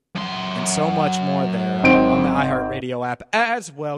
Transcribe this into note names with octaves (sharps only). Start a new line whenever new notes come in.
F#2 C6
G#1 C4 D7